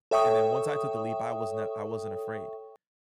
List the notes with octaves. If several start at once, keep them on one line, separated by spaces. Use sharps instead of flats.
A4 C#5 E5 G5 C#6 D#6